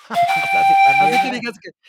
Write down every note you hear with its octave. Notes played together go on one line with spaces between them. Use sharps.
F5
G5
G5